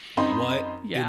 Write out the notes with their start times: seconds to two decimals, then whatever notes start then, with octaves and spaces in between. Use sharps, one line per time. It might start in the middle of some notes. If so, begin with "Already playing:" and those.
0.17 F#2 C4 D#4 B5 C6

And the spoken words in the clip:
What Yeah.